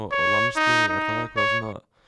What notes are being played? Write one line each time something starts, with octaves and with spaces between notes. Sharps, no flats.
C#5
D#4
D#4
C#5